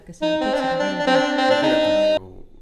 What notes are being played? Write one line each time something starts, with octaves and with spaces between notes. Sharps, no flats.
D#4
C4
D4
C4
D4
D4
C4
D4
C4
D4
D#4